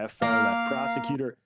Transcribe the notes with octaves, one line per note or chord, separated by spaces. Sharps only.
A#3 F5